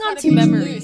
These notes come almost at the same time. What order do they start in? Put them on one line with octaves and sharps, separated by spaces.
D#4 C#4 D#3 F#3